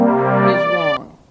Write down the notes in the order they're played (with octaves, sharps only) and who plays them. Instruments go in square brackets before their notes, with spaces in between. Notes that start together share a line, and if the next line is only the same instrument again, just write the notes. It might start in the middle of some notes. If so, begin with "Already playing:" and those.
Already playing: [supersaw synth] C3 G3 A#3
D5